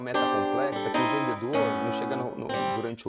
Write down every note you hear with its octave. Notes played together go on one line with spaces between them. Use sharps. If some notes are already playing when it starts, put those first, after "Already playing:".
E2 D4 G4 C5
G3 A4
C4 D#4 E4
A2 B3 C#4
G3 C4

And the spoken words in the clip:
meta complexa que o vendedor não chega no, no, durante